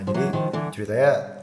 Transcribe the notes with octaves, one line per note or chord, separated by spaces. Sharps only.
F3
E3 F#3
D#3 F3
D3 E3